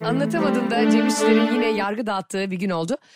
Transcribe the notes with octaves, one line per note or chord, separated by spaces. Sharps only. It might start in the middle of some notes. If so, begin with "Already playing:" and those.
Already playing: E3 A3
G3 C4
A3 D4
A3 D4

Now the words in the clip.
Anlatamadım da Cem İşçilerin yine yargı dağıttığı bir gün oldu.